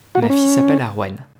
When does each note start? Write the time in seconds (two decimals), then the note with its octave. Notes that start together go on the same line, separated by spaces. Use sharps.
0.15 F#4
0.22 A#3
0.30 C#4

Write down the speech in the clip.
ma fille s'appelle Arwen.